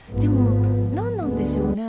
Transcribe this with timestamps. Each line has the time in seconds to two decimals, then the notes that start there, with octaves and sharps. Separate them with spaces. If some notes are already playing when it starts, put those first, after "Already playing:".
0.10 G#1 G#2 F3 B3
1.22 D2 D3 G#3 B3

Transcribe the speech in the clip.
でも、何なんでしょうね？